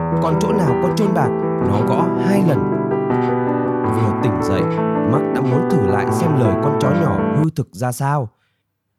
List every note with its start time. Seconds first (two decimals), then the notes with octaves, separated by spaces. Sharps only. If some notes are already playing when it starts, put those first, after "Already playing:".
Already playing: E2
0.12 E3
0.31 G3
0.49 B3
0.68 G4
0.87 E3
1.05 A3
1.24 G4
1.43 E3
1.61 B2
1.80 G3
1.99 E4
2.16 B2
2.36 D3
2.54 G3
2.72 E4
2.91 G4
3.10 B2
3.28 B3
3.47 D4
3.65 B2
3.84 A2
4.02 A3
4.21 D4
4.40 A4
4.59 E3
4.77 A3
4.95 D4
5.14 G4
5.33 B2
5.51 B3
5.70 G4
5.88 B2
6.07 A2
6.26 A3
6.45 E4
6.63 A4
6.82 G2
7.00 E3
7.18 A3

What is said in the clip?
Còn chỗ nào có chôn bạc, nó gõ hai lần. Vừa tỉnh dậy, Mark đã muốn thử lại xem lời con chó nhỏ hư thực ra sao.